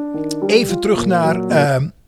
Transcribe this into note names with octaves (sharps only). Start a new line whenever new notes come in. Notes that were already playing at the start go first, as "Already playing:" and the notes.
Already playing: D4
D#3
G3
F4
A#2
F#3
A#2